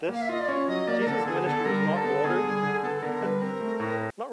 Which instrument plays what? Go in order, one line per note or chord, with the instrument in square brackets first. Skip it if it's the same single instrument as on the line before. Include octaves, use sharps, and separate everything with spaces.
[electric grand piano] A#3 [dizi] F5
[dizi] E5
[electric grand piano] F4 [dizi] D#5
[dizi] D5
[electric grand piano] C#4 [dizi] C#5
[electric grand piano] F#3 [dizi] D#5
[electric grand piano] A#3 [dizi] D5
[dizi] A#4
[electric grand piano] D3 [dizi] A4
[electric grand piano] B3 [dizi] G#4
[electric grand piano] D3 [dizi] A4
[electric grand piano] G3 [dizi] A#4
[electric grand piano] D3
[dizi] A4
[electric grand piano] B3
[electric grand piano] D3 [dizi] G#4
[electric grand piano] G3
D3
[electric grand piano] B3 [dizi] A4
[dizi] A4
[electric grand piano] D3 [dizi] A#4
[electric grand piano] G3 [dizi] B4
[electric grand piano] C4 [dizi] A#4
[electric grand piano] A3
A2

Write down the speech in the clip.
this? Jesus' ministry was not ordered, not